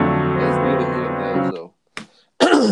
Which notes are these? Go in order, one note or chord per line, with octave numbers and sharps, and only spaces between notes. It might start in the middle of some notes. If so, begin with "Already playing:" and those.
Already playing: F2 D3 F#3 A3
C4
B3
C4
C#3 F#3